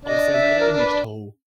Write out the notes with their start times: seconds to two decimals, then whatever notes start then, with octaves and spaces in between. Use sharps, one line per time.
0.05 D4 D#5
0.32 E5
0.60 A#4
0.73 A#4
0.77 B4